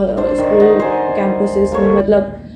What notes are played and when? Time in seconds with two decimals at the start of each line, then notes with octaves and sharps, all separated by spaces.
0.17 D4 C5
0.38 D#3 D5
0.60 D#4 F#5
0.80 C5 D5 G#5
1.72 A#3 A4 C#5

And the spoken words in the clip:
स्कूल कैंपसेस में मतलब